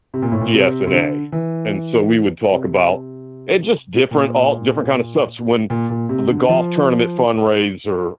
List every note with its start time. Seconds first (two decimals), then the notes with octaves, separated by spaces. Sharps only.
0.14 C3
0.22 A#2
0.32 A2
0.41 A#2
0.53 C3
0.87 C3
0.93 D3
1.32 E3
2.52 C3
4.11 A#2
5.70 A#2
5.90 A#2
6.09 C3
6.30 D3
6.49 F3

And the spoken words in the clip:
GSNA. And so we would talk about it just different, all different kind of stuff. So when the golf tournament fundraiser